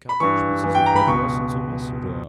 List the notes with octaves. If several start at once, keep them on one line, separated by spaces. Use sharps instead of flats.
B5
G2 E3 C#6
G2 E3
G5
A#5
B5
C#2 B2 C#6